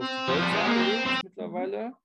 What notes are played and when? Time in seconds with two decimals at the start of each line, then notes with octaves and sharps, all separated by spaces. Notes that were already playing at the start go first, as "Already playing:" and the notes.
Already playing: C4
0.28 F3
0.41 G3
0.52 G#3
0.65 A#3
0.77 C4
1.05 C4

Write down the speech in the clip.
auf die Goldwaage legt mittlerweile.